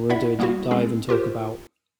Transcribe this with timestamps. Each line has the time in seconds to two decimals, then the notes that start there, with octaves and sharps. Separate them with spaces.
0.09 D4 E4 D5 E5 F#5 B5
0.39 G3 A#3 B3 C#4 E4 F#4
0.71 G#3 C4 C#4 G#4 A4
1.09 F4 G4 A#4 C5